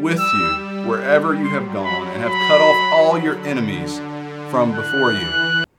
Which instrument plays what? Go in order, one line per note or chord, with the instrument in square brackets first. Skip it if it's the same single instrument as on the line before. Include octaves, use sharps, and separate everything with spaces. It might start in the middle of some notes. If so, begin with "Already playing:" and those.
Already playing: [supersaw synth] G3
[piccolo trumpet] E6
[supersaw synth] F#3 [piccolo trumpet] C6
[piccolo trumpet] B5
B5
[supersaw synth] D3
D3
D3
[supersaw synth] E3 [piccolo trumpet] F#6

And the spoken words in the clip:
with you wherever you have gone, and have cut off all your enemies from before you.